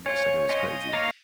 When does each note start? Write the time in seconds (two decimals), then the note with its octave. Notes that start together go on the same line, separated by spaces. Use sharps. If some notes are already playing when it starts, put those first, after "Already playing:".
0.06 C#4 F4 C5 C#5
0.49 C#4 F4 C5 D#5
0.93 A#3 D#4 A#4 C#5 F5